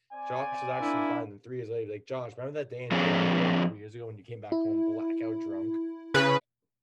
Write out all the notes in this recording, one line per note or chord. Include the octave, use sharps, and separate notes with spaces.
C4 D5 G#5
A#3 D4 E4
F3 C4 D4 G#4 C#5
E4
C#3 B4